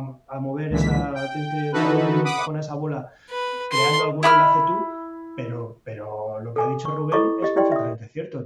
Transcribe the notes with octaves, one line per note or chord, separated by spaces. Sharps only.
C#2 A#2 D3 E3 B6
G5
E3 D#4 F#4 A4 B4
F#5 B5 D6 D#6
B4
A4 C6
E4 B5 D6 F6
A4 G#5 D6
C#6
E4 A4 D#5 B5 C#6 D6
G4 D#5
E4 G4 D5 D#5 G5 C6
E5 D#6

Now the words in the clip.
mover esa, tienes que darle un pequeño empujón a esa bola creando algún enlace tú, pero, pero lo que ha dicho Rubén es perfectamente cierto.